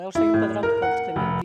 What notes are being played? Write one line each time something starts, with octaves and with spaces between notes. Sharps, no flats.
E4
A2
A#4
F#5
F1